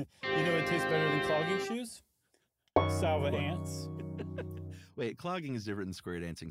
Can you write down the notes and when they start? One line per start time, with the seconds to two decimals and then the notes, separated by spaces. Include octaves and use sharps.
0.24 G#1 C4 F4 G4 C5
2.76 F#2 D#3 C#6